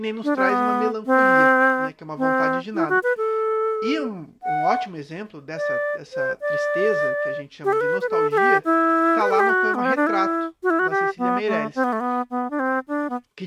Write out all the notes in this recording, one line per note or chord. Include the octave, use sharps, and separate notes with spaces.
D4
C4
B3
C4
C4
E4
F#4
B4
A4
F#5
D5
C5
D5
G4
A4
B4
B4
A4
A4
G4
E4
B4
A4
G4
F#4
B3
C4
D4
E4
F#4
E4
F#4
G4
B3
A3
C4
B3
A3
B3
B3
D4
C4
D4
B3